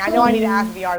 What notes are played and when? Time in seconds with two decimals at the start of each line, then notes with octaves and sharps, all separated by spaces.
0.07 E4
0.16 B3
0.26 A3